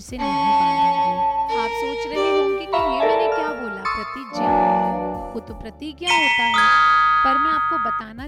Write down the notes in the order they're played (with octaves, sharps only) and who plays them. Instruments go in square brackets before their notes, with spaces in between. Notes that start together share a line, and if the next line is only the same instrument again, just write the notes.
[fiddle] C#4 C#6 [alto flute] A5
[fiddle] A#4
[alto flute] G4 [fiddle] D5
[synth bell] E5 F5 A#5 B5 C#6
A4 A#4 D5 E5 G#5 A5
F6
C6 C#6 D#6 E6 A6 C#7
[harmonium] E3 F#3 A#3 D4 D5
[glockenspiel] A#5 B6 C#7 D#7 G7
D#6 F6 G#6